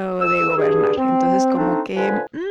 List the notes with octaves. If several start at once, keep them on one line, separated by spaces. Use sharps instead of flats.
F2 E6
G2 G#4
C4
A3 C4 D4 D#4
D3 F3 B4 G#5